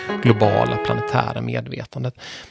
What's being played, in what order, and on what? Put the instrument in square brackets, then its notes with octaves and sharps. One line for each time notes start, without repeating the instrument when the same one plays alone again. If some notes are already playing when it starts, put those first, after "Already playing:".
Already playing: [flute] F#4
[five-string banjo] G#3 G#4
G#3 G#4
[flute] F#4
[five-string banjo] E3 E4 [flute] G#4